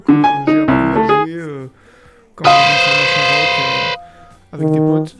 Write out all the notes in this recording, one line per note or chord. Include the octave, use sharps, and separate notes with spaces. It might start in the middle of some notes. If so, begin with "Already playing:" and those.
D3
G#5
D#4
C2
A3
G#4
B4 C5 F5 D#6
D#3